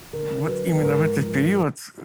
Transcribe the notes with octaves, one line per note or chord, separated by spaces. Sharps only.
D3 A#4
F#3 B4
B4
G#2 A#4
F3 A#4